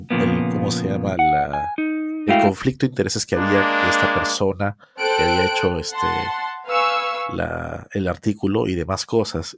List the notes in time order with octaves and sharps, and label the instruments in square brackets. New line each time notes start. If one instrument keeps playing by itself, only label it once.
[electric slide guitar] A#2 C#3 F3 A#3 B3
F#5
G#5
D#4
G#3 A3 E4 F#4 F5 G5
[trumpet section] G#3 A#3 D4
[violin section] A4 C5 G5 A5 F#6 D7
F#5 A5 C6
B4 F5 G#5 C#6 E6